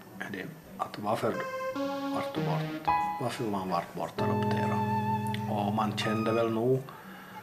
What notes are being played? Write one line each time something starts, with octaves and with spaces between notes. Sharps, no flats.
C5
C#4
D#3
G#5 B5
G#2 B2 G#3 A5
D#6